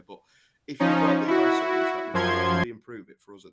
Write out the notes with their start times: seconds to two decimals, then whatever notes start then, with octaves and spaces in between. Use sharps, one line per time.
0.80 F3 C#4 D#4
1.28 E4 F#4
2.14 F#2 F3 C6 G#6